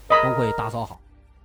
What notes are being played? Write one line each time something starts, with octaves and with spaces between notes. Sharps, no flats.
A#4 D#5 B5